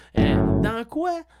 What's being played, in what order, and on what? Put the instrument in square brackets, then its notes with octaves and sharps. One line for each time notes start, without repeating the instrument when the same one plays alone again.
[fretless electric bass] G1 F#2 A2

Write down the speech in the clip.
Euh, dans quoi